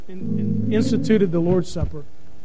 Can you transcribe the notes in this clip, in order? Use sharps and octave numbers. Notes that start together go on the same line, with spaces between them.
A2 E3 G#3 A#3
A3 B3
A#3 C4
B3 C#4
A#3 C4
D#3 B3 C#4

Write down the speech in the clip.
in, in instituted the Lord's Supper.